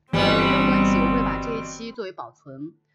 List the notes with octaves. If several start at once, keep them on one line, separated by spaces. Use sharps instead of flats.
G1 B2 E3 G3 B3 C4